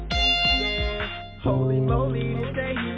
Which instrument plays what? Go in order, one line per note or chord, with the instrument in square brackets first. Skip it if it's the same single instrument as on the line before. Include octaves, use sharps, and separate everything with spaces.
[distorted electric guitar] F5
[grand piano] C3